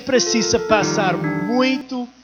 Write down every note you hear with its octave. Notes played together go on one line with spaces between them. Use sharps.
F4
A4
A#4
A#4
A4
D#4
F2 D#3 G3 F4
D4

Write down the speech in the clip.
precisa passar muito